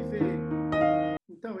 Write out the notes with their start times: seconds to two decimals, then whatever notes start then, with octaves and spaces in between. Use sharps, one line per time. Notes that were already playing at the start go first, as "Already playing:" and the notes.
Already playing: D#2 C4
0.21 D#2
0.51 D#4
0.72 D#5
0.81 D#4 F5